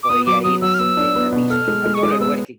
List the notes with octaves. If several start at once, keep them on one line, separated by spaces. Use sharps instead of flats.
D6
B3 D#6
F#3 D6
F#3 D#6
F#3 E6
F6
B3 E6
D4
B3
B2
A4 F6
G#3
G#3
C#6
G#3 D6
D#6
B3 E6